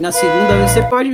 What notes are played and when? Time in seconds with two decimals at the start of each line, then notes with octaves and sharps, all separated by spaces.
0.14 B4 F5
0.51 A#1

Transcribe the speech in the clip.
na segunda vez você pode